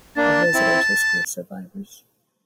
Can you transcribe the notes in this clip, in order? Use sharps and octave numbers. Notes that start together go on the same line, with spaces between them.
A#3 D4 A5
C4 E4